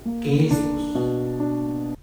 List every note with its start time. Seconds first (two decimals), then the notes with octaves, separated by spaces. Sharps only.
0.05 A#3
0.51 D4
0.95 B2
1.40 D4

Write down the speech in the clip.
que estos.